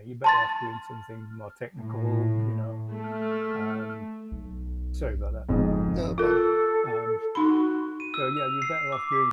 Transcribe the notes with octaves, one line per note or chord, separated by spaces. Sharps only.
A5 C6 A6
A2
A3
B1
F#1 F2 G#2
F4 A4 A#4
D#4 F#4 B5
D#7
E6
F7
C7
D6
B6